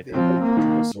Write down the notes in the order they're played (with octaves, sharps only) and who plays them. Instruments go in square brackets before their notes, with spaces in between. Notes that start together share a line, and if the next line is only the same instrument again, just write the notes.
[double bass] F3 [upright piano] C4
[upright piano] C4
[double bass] A#3
[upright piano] D#3